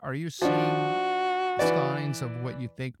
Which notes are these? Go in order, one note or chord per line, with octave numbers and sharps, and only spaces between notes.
F3 D4 F#4
E3 B4 D5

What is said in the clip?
are you seeing signs of what you think